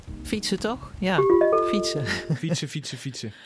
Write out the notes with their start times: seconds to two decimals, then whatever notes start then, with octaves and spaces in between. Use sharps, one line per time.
1.18 G4
1.30 F4
1.41 D#5
1.53 A4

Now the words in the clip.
Fietsen toch? Ja, fietsen. Fietsen, fietsen, fietsen.